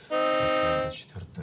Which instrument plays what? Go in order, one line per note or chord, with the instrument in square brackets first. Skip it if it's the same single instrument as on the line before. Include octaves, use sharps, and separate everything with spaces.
[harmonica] C4 D#4